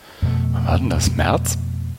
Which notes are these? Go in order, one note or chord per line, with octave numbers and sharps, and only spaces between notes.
F2 B2 A3